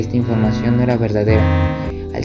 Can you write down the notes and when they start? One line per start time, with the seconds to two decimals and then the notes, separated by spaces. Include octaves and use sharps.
0.20 B2 A3
1.29 F2 D#3 C4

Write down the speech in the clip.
esta información no era verdadera al